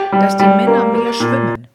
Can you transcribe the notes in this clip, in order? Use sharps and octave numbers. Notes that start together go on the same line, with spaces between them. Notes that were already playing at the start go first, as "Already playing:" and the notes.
Already playing: G4
G3
G3
A#3
A#3
A#2